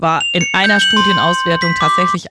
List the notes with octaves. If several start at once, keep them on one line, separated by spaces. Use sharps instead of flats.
F7
C#7
G6
F#7
C6
B6
D6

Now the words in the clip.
war in einer Studienauswertung tatsächlich